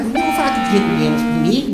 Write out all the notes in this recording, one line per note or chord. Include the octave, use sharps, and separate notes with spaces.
A#3 G5